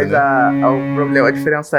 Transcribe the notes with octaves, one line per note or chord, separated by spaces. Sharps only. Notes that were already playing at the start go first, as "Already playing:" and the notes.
C#3 C#4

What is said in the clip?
entendeu? a, a- o problema, a diferença